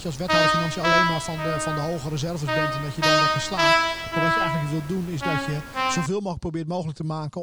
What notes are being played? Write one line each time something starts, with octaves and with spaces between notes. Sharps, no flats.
D#4
E4
D#4
D#4
D#4
E4
E4
C#4
C4